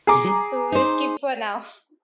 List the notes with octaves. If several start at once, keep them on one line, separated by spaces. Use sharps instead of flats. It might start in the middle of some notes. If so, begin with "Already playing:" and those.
G#4 A#5 D6
D#4 C5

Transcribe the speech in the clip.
so we'll skip for now.